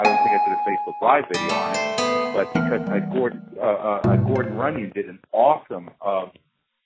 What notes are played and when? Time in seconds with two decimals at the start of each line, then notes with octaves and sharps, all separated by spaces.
0.05 G#5
1.34 G3
1.49 A3
1.74 C5
1.98 B3
2.55 E3 A3 B3 A#4 F#5 F6
2.87 G3
4.04 G#2 B2 G3 A3 F4
4.36 C5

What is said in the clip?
I don't think I did a Facebook Live video on it, but because I, Gordon uh, uh, Gordon Runyon did an awesome uh,